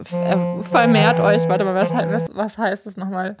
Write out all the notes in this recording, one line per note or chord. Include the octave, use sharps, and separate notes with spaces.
F3
F3
E3
D#3
E3
F3
E3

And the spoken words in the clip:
äh, vermehrt euch, warte mal, was, was, was heißt das nochmal?